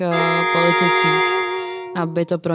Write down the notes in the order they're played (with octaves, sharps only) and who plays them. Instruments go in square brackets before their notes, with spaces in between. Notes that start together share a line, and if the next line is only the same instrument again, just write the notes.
[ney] F#4 [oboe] G#4 [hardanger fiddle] A#4 F5